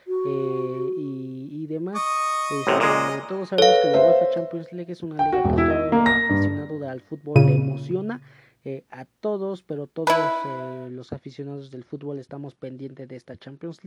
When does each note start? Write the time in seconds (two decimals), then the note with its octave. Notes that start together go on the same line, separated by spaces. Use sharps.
0.07 F#4
1.95 D#5 C#6 D#6
2.67 A1 F#2 C3
2.80 A#2 G#3 D#5
3.58 A4 B4 C#5 F5
3.94 C5 E5
5.19 G5
5.32 F#4
5.44 E1
5.58 E4
5.70 D#5
5.92 A#3
6.06 A#6
6.29 G2
7.36 A#2 C#3 D#7
10.07 E4 B4